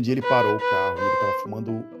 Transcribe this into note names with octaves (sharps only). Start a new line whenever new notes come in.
B4
B4
C5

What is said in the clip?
dia ele parou o carro e ele estava fumando